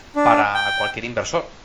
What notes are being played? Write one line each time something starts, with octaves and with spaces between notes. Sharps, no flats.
D4
G5